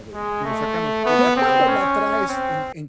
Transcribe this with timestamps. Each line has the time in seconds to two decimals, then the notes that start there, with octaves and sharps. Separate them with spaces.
0.14 G#3
0.44 A3
1.06 B3
1.36 C4
1.67 C#4
2.28 C4